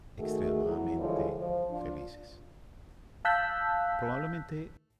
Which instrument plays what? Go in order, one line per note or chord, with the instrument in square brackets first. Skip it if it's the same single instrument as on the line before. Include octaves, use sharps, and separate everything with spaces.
[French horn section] D#3 A3 F#4 G#4
E3 F#3
D3 E3 F3 G3 G#3 C#5
F3
D4 F4
[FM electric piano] F5 A5 E6 F#6 G6 B6